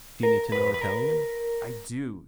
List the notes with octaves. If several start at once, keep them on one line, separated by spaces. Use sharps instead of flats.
A#4
B4
B4
A#4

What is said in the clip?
Do you need to know Italian? I do.